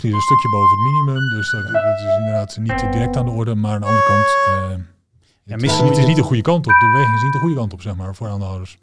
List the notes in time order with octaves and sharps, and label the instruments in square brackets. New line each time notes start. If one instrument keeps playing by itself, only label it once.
[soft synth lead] C6
F#6
E5
[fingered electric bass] F#1 [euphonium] B3 [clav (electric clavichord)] C4
[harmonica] C#5
[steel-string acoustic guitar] D#3 B4 E5 F#5 A5
[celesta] B5 G6 D7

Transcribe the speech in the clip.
Die is een stukje boven het minimum. Dus dat, dat is inderdaad niet direct aan de orde. Maar aan de andere kant, uh, ja, het, is, het is niet de goede kant op. De beweging is niet de goede kant op, zeg maar, voor aandeelhouders.